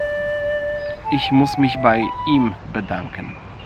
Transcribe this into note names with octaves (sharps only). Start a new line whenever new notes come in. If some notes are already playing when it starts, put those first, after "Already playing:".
Already playing: D5
A5
G#5
G5
G#5
F#5
G5
E5
G5
B5
B5
A5